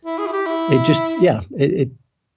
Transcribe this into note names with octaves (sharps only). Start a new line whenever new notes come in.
E4
G#4
E4
G4
E4